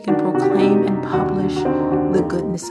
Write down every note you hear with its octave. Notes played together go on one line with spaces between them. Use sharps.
D#3 D4 F#4
C3 F#4
G4
D4 F#4
C3 D#4 G4
C3
D#2 D4 F#4
D3
F#4
D3 C4 D#4
D#2 D4 F#4
A4
D#2 D#4 G4